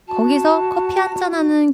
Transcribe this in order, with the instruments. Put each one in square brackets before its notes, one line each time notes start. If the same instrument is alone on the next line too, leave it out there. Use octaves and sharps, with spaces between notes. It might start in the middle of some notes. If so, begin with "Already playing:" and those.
[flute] F#4 [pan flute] A5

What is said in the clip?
거기서 커피 한잔하는